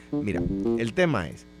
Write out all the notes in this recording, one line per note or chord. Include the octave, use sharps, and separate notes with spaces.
D3
F2
G2
A#2